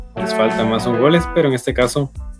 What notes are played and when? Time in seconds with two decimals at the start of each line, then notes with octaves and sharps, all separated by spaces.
0.17 F#3 A3
0.48 F#3
0.63 G3
0.79 F#3 B3
0.94 E3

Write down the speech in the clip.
les falta más son goles, pero en este caso